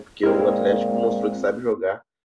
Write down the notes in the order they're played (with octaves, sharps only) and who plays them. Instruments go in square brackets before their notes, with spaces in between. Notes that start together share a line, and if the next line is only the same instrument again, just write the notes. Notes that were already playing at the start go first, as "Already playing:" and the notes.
[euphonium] A#2 [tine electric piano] G#3 C4 [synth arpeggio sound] E4 A#4